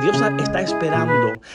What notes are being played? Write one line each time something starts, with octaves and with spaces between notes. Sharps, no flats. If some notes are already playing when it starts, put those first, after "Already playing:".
Already playing: G#4
C#3
G#3
E4 G#4
G#4
A#2
B4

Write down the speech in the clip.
Dios está esperando